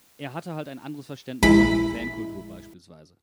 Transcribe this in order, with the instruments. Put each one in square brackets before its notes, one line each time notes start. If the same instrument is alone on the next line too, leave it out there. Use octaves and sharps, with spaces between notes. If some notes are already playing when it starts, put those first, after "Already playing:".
[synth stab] A#1 G#3 E4 [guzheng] B5